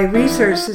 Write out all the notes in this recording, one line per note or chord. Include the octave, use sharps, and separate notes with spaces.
F2 E3 B3 D4 E4
F4